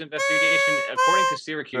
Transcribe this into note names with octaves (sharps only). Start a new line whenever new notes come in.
C#5
C5